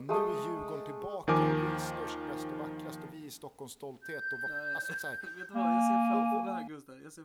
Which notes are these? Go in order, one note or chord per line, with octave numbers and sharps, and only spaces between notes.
G#3 A3 D#6
D#2 D#3 F3 A#4 G#5 D6
G6
A#3 G#5